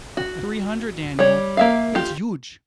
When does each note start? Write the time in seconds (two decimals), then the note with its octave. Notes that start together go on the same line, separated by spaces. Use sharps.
0.17 F#4
1.19 G3 C#5
1.57 A#3 E5 F5
1.95 F4 G4